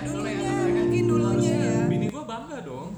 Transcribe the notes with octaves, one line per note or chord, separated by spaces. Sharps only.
C3 D4
A#3 G4
F4
C3 D4
F4
G3 A#3
A#2
G3 A#3
C3 D4
F3 A#3
D3